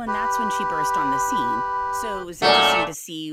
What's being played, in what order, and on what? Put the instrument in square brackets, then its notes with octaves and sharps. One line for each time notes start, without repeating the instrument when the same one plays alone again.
[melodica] G4 B4 [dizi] B5
[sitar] A#2 A3 [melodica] F#3 C#4 D#4 [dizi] F#5